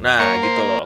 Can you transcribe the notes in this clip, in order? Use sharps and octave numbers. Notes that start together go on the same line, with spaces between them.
A#3 C#5
C5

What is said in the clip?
Nah, gitu loh.